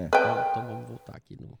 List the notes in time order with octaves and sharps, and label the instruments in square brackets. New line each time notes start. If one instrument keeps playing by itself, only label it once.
[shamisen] B4 G5